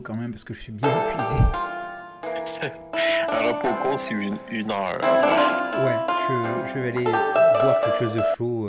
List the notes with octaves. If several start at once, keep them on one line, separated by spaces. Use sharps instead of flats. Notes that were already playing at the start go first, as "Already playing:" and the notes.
E3 G3 A#3 A4
G4
F4
E3 A#3
E4
D4
C3 E3 G3 C4
E3 G3 C4 E4
D4
E4
F4
E4
F4
E3 G3 C4
A4
G4
E5
D5
E5
F3 A#3 D5
E5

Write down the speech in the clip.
quand même parce que je suis bien épuisé. Un repos court, c'est une, une heure. Ouais, je, je vais aller boire quelque chose de chaud.